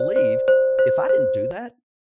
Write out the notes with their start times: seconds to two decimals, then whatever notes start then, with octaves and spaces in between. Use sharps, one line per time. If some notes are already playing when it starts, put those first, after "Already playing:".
Already playing: C5 D5
0.16 C5
0.48 C5
0.79 C5
1.09 C5